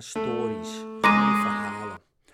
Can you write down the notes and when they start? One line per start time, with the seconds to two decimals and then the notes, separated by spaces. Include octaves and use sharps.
0.16 A3
1.04 G#3 A#5 C6 D6 D#6 A#6 D#7